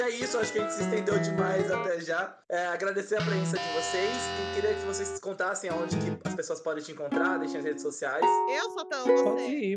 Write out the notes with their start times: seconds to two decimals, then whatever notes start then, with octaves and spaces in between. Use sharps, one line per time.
0.21 G#4
0.43 B4
0.58 E4
0.80 F#3
1.11 E3
1.38 G3
1.59 G#4
1.73 A#3
3.20 E3
3.55 G4 F5
5.70 F#3 B3 D#4 G#4
5.91 A2 D#3 G#3 B3
6.25 F#3 D#4 F5
7.12 C#4 E4 F4
8.22 F#4 G#4 A#5
9.05 C#4 F#4 B4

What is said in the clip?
é isso. Acho que a gente se estendeu demais até já. É, agradecer a presença de vocês e queria que vocês contassem aonde que as pessoas podem te encontrar, deixem as redes sociais. Eu, Satã, você? Pode ir,